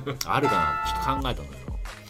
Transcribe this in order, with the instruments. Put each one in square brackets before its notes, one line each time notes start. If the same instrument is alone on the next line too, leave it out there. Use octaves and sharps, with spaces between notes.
[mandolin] E5 F5 A5